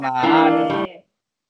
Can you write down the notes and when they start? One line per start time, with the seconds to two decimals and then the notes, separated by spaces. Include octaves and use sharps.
0.23 E3 A#3 D4 F4
0.70 A2 G3